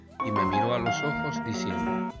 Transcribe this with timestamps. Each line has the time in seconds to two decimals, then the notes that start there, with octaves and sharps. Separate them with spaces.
0.20 C4 C#6
0.36 F#3 C6
0.53 C4 G#5
0.70 F#3
0.86 D#3 F5
1.03 A#3
1.19 A#3
1.36 A#3
1.54 F#3
1.70 A#3
1.86 F#3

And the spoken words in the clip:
y me miró a los ojos diciendo,